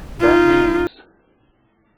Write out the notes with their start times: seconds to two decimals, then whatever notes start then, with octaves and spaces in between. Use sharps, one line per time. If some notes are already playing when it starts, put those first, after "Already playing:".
0.20 D#4 F4